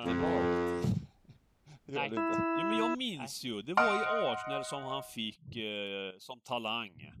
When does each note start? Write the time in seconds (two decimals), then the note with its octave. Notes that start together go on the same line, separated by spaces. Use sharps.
0.04 F2
2.17 E4
3.77 D#5 F#5 C6 D#6 F6 D7